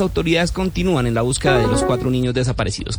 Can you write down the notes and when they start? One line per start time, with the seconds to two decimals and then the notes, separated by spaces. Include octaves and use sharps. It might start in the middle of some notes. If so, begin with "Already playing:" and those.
1.47 F#4
1.55 G#4
1.64 B3
1.73 C#4
1.81 F#4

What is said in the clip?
autoridades continúan en la búsqueda de los cuatro niños desaparecidos.